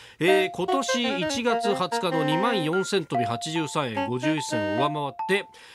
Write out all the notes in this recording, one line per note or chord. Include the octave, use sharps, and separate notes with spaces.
D#4 F5
F#4 F5
C5
C4
C#4 F6
D#4
C#4
A#3 F5
A#3
C4
A#3 A#5
C4
A#5
F6
F5
A5
C#4 A5
D#4
A5
D#4
F5
A5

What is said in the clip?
えー、今年1月20日の24,000飛び83円51銭を上回って、